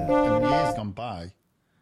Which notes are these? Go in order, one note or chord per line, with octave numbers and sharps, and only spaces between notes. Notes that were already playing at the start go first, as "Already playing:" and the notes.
Already playing: F5
D4 C5
C5
D4
F5